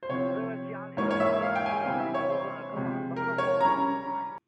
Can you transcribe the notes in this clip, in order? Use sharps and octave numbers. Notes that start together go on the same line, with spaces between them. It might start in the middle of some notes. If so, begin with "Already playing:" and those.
C5
C3 F3 C4 C#5
G#2 E3 A#3 C#5
C#5
E5
F5
G5
G#5
G5
C3 E3 G3 C4
E5
C#5
C5
C3 F3 G#3
A#4
C#5
C#3 G3 C#4 A#5